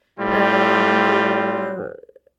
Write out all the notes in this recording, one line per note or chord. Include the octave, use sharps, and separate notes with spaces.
A2 G3 C4 F4